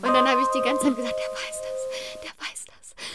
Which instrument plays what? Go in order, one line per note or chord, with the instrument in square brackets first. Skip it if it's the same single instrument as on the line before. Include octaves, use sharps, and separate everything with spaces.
[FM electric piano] C5 D#5